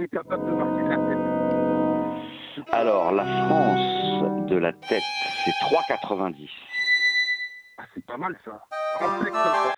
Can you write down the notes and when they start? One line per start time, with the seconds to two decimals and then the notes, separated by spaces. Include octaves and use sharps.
0.25 F#1 G#2 B3 D#4 B4
2.68 E4
3.18 C2 E3 F#4
3.96 F#1 D#3 G3
4.84 G5 G#5
6.74 B6
8.72 D#5 G5
9.00 G3 F4 G4
9.15 F4
9.33 A3 D5 E6
9.53 G4 G5 G#5 C6